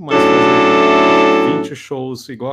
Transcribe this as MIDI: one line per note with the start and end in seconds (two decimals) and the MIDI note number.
0.11 1.63 45
0.11 1.63 54
0.11 1.63 61
0.11 1.63 62
0.11 1.63 64
0.11 1.63 69